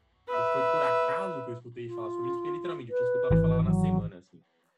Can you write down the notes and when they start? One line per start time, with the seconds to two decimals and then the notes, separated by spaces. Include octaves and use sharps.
0.28 B4 E5
1.86 F4
2.90 B4
3.31 G#1 E3
3.63 F#3